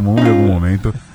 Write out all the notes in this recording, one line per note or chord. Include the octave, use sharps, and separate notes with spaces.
C#4 D#4 F4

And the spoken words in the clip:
mundo em algum momento